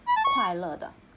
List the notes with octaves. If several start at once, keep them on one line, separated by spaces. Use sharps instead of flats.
B5
A5
C#6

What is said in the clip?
快乐的，